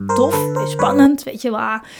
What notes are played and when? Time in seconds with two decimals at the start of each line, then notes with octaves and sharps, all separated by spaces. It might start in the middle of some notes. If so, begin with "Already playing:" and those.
Already playing: G2
0.09 A#4 C5
0.33 D3 A4 B4
0.56 A#4 C5
0.79 G2 B4 C#5